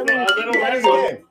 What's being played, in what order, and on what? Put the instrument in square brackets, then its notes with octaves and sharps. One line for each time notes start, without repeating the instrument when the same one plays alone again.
[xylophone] A6
F6 F#7
B6
G4 C5 A#5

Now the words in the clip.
I mean, A little he his one. game.